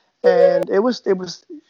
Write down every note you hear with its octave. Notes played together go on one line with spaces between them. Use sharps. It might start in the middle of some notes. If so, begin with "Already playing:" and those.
B4
C#5